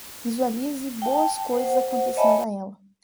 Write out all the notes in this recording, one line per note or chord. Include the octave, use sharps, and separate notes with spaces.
G5 A5
C5 F#5
C#5 D#5 E5 G#5 A5 B5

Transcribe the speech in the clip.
visualize boas coisas acontecendo a ela,